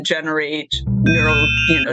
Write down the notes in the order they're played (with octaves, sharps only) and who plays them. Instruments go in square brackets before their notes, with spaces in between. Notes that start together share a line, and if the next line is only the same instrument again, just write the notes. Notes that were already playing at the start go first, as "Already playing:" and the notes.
[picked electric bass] C2
A#1 B2 G3
[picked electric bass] C2 A#2 [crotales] G6 D#7
[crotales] F6 E7
D#7 F7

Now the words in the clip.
generate neuro, you know,